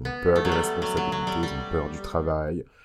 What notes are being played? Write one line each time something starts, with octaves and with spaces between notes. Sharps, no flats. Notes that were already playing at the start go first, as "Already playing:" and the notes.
B3
A3
F#3
G3
F#3
F#3
F#3
G3
G3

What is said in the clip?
ont peur des responsabilités, ils ont peur du travail,